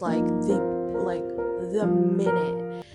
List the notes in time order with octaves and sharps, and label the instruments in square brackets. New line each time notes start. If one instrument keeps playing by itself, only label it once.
[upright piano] F3 [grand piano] A#3 D#4
[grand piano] C4 F4 [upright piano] A#4
[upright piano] A#4
A#4
F3
A#4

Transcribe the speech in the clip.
Like the like the minute